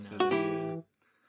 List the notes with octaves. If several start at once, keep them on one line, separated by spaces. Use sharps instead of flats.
F#4
E3 E4 G4